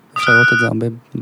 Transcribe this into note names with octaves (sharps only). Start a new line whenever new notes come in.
D#6 F6 F#6 D7